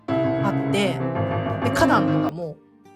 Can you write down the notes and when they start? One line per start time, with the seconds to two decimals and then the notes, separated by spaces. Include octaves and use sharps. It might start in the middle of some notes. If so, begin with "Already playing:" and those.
0.08 C2 E4
0.24 C2
0.39 C#2
0.54 C#3
0.70 C2
0.85 C3
1.00 E3 C4
1.15 G#1
1.31 G#1
1.46 G#1
1.61 G#1 C4
1.72 C#4
1.76 G#1
1.82 C4
1.91 D#3
2.08 D#3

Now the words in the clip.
あって、で、花壇とかも